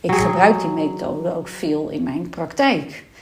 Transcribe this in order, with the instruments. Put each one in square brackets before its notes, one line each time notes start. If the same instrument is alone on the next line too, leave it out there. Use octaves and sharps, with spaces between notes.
[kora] F#3 G#4